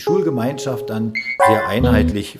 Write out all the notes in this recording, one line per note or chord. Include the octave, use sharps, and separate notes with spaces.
G#4
C7 C#7
C#5 F#5 G5 B5 C6 A6
D#2 B3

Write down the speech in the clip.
Schulgemeinschaft dann sehr einheitlich